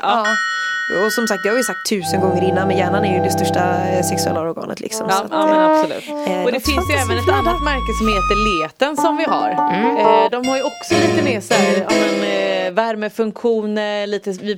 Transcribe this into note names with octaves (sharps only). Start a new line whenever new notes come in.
E6 F#6 A#6
G2 E3 G5
A3
D#4
D4
D2 C#6
F#2
F1
A1
F#1 D#6
D4
D5
F#5
D4
A#4
A3
F5
F#2 A2 F#3 G#3 A#3 F4
G3 G#3 D4 C5 C#5 D#5
E3 C4 C#4 D#4 E4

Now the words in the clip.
Ja. Ja. Och som sagt, det har vi sagt tusen gånger innan men hjärnan är ju det största eh, sexuella organet liksom. Ja, så att, ja eh, men absolut. eh, och det finns ju även ett annat märke som heter Leten som vi har. Eh, de har ju också lite mer så här, ja, men, eh, värmefunktioner, lite, vi